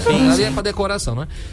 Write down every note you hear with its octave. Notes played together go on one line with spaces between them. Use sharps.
A#4
G3
C4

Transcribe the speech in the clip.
Sim, Ali sim. é pra decoração, né?